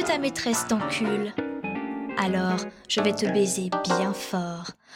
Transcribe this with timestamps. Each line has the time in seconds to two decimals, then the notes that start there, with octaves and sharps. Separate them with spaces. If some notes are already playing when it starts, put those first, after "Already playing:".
0.01 B1 B2 F4 G#4 F5 F6
0.22 E3
0.52 A#1 A5 B5 D6 E6 F#6
0.79 D#2 C#3 D4 D5 A#5 E6
1.04 C#3 F4 F#4 A#4 A#5 F6
1.38 C#4 D#4 A#4 B4 D5
1.63 F2 D3 G3 A4 G#5
1.75 A3 A#3 C#4 D4 F4 G4
2.09 A#3 G4 C5
2.26 F2 G#3
2.49 G#3 F#4 G#4 B4 C#5
2.98 G#2 A3 D4 A4 G#5
3.25 C3 D#3 G#5
3.72 D4 D#4 G4
3.90 C4 D4 F#4 A#4 C5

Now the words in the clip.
ta maîtresse t'encule. Alors, je vais te baiser bien fort.